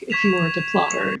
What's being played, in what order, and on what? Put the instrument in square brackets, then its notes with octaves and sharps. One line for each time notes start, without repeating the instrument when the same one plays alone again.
[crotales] C#6 G#6 B6 E7 F7